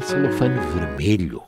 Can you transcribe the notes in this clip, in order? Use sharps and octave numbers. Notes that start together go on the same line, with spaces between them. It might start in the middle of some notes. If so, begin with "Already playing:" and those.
Already playing: D#4 F#4 G#4
F#3 B3
G#2
F#3 B3
B2 G#4
G#3 B3